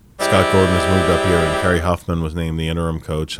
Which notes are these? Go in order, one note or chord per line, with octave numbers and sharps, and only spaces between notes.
G3 G#3 C4 E4 G4